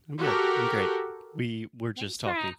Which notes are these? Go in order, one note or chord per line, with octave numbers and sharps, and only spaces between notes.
F#4 G4 A4 A#4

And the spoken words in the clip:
I'm good. I'm great. We were just Thanks for talking.